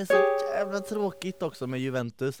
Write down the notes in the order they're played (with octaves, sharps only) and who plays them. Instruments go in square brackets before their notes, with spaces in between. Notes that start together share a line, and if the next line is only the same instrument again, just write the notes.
[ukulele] G4 G#4 C#5